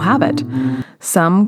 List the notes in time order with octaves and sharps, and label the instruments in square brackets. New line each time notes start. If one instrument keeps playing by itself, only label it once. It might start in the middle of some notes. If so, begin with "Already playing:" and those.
Already playing: [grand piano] A2
[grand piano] B2 [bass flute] D4
[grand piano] C3 [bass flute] C4
[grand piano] B2